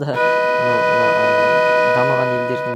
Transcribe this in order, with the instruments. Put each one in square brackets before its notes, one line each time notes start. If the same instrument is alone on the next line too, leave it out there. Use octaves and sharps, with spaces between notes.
[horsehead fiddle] B4 D#5